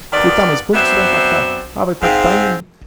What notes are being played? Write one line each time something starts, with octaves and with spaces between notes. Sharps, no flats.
D#2 D#3 B3 D5
F#3 B3 C4 D4 C5 E5
G#2 C4 F5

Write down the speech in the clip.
Falei, tá, mas quanto que isso vai impactar? Ah, vai impactar em